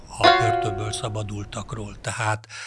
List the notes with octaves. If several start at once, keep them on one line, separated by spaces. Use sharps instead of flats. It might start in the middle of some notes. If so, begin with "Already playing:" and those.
F4 F#4 C#5 F5